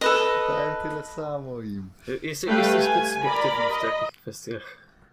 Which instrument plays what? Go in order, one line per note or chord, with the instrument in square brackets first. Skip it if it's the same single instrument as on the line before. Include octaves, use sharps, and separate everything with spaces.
[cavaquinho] A4 B4 D#5
[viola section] G3 A3 B4 F5 G5
G#5
A#4 D5 B5
D#5